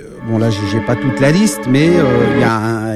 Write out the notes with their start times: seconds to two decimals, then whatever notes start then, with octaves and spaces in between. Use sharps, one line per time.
0.15 G#3 D4 A4 C#5
1.77 E2 D3 G#3 C#4 G#4